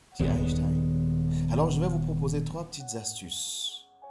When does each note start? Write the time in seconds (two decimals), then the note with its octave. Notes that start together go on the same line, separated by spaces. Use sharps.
0.19 D#1 D#2 G#3 B3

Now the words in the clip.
dit Einstein. Alors je vais vous proposer trois petites astuces